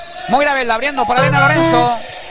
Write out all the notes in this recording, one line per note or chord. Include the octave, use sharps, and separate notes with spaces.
G#5
C3 E3 C5
F#5 F6
E4 E5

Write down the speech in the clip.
Moira Belda abriendo para Elena Lorenzo.